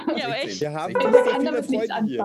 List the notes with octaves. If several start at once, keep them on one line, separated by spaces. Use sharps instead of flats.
B4
A4
B4
B4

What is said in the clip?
Ja, aber echt. Wir haben Der nicht so kann damit nichts Freunde hier.